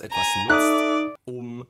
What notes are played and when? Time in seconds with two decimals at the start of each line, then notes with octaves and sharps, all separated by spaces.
0.13 G#5 A#5
0.50 D#4 A4 D5 E5 D6 D#6 F#6